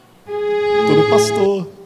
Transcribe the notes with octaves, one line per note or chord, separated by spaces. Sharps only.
G#4
A2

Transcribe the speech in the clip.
Todo mundo pastor,